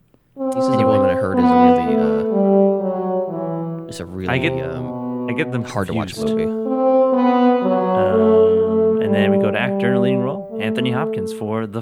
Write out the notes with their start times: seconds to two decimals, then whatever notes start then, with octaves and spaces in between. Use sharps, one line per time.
0.38 C4
1.34 B3
1.83 A3
2.32 G3
2.80 F#3
3.28 E3
4.25 C3
4.72 B2
6.17 A3
6.66 C4
7.13 B3
7.62 F#3
8.10 A3
8.58 A3
9.06 G3
9.54 G3
10.51 A3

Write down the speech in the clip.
Pieces Anyway. of a Woman I heard is a really. uh It's a really I get um, I get them hard to watch movie. Um, and then we go to actor in a leading role, Anthony Hopkins for The